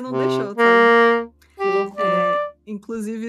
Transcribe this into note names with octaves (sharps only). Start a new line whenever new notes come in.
C3
A#3
G4
D5